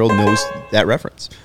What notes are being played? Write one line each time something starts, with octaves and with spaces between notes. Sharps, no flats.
C5
G#5
C5
C#5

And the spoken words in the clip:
old knows that reference.